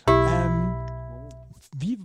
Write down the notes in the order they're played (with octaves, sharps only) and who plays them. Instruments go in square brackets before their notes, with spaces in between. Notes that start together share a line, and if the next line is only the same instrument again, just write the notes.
[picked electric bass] B1 [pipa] E4 [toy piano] G4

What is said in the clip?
Ähm, Oh, wie,